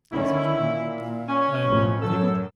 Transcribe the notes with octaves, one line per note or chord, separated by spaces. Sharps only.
D3 D#3 C#4 E4
A#2
C#4
A1 F2
F#2 A4